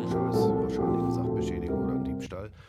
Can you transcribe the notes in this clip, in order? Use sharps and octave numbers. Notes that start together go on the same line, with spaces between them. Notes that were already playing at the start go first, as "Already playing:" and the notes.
Already playing: A#2 F3 C4
G4 A#4
C2 A4
A#2 F3 C4 G4
D2 A4
C3 G3 C4 G4 A#4